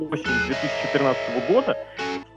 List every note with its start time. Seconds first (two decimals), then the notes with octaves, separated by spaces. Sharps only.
0.10 D#4 B4
0.26 D#2 F#3 G#4 A4 G#5 F#6
0.52 G#4 A#4 C#5 D#5 E5
1.99 C#4 F#4 A4 G#5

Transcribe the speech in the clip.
осень 2013 года, в